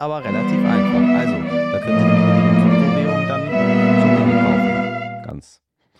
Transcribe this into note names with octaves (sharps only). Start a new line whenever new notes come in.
E3 G3 B3 C5
D5
E5
D5
A2 F3 A#3 D#5
D5
D#5
A#2 G3 B3 E5
F5